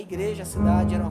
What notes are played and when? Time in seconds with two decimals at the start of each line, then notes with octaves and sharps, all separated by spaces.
0.10 E2
0.52 G1 D#2 G#3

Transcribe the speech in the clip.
igreja, a cidade era uma